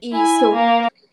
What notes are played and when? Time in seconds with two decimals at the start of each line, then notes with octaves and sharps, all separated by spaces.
0.12 E4 G#5
0.52 A#3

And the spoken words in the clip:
Isso.